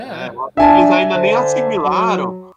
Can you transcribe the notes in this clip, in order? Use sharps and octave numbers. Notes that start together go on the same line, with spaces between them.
D4 E5 G#5 A5
D3 C5
F#3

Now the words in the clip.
É, eles ainda nem assimilaram